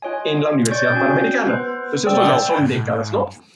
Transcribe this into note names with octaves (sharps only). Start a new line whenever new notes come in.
F4 C#5 D#5 G#5
C#5 D5 C#6 G6 A6 D7
C4 C#4 F#4 G#5
G6
B3 B4 C5
C5 D5 G5 E6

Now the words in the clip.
en la Universidad Panamericana. Entonces, esto ya son décadas, ¿no?